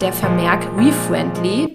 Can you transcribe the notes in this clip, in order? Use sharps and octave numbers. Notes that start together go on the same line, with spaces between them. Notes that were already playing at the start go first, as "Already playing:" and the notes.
Already playing: A#2 F3 G#3
A#2 F3 G#3
A#2 F3 G#3
A#2 F3 G#3